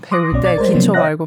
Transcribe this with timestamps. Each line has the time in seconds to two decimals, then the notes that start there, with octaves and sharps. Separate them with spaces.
0.11 C6 D6 D#6 F#6 A#6
0.32 B1 B2 C#4 D5
0.44 D5 G#6 A6
0.58 A#4 C5
0.74 C3 F3 F#3 A#3 B3 C#4
0.94 C#5 D#5 E5 F#5 F#6 A#6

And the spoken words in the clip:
배울 때 네. 기초 말고